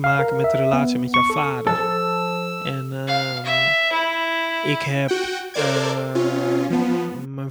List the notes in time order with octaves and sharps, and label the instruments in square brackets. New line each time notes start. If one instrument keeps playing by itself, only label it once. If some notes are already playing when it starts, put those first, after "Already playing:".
[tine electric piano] F5
A#4
E5
B3
C#6
A4
[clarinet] F3 [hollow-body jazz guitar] A4 A5 [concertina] E6
[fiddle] F5
E5
E4
[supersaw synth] F#4 F#5 G5
A4 A#4 C5 D5 D6 G#6
C#4 F4
F3 B3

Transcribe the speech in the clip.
maken met de relatie met jouw vader. En ehm, ik heb mijn